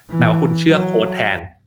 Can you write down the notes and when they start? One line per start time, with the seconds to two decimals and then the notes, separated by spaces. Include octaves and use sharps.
0.10 E3
0.70 F#3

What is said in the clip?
แต่ว่าคุณเชื่อโค้ดแทน